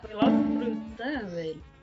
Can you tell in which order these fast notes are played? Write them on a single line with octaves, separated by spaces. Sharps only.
C#4 A3 D4